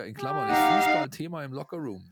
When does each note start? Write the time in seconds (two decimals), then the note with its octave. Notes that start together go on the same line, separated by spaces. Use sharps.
0.19 G4
0.49 D#4 F5 F#5